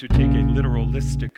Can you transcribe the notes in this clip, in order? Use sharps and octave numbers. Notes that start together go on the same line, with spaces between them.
A#1 C#3